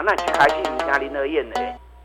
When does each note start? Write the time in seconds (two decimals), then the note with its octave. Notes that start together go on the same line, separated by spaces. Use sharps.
0.18 F3
0.28 D#3
0.34 E3
0.49 D#3
0.65 D#3
0.79 E3
1.55 B3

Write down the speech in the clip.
那开始唔听林和彦嘞，